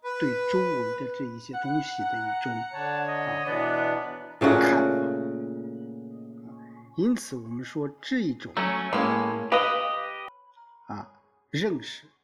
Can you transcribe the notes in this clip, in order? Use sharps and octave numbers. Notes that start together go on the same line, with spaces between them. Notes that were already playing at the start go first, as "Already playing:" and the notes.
B4
F#5
A#5
D3 C#5 A5
D#5
B2 E3 B3 D4 C#5 D5
A#2 C#3 A3 F#4
F#3 A3 C#4
A2 G#3 A#3 C#4
G4 B4 D#5 F5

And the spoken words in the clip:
对周围的这一些东西的一种啊看法啊，因此我们说这一种啊认识